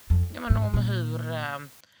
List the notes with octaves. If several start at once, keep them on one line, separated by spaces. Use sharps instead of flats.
F2
G#2
A#2